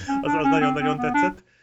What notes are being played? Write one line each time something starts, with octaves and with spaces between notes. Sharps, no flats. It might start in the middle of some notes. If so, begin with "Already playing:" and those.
C#4
D4
C#4
C4
C4
B3
D4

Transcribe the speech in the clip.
az, az nagyon-nagyon tetszett